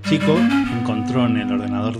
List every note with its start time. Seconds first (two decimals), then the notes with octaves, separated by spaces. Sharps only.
0.04 G3
0.20 G3
0.35 A#3
0.49 C#4
0.65 B3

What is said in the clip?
chico encontró en el ordenador